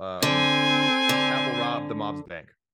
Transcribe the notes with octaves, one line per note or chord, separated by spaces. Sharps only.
D3 C4 G#5
D3